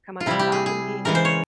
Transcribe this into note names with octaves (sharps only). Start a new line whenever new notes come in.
F4
C3 G3 E4
G4
G#4
G#4
C#3 E3 G#3 A#4
C5
C#5